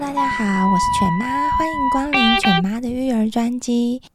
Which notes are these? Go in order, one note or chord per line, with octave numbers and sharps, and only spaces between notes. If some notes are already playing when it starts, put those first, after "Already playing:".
B5
G4
G4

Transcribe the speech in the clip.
大家好，我是犬妈，欢迎光临犬妈的育儿专辑。